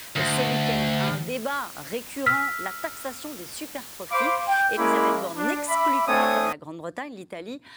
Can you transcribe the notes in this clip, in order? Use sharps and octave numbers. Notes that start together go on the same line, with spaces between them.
D2
E6 F6 B6
C5 F5 B5 D6
G5
G#3 A#3 C#4 E4 B5 D6
D4
E5 B5 D6
A3 C4 D4 C#5 G#5 D#6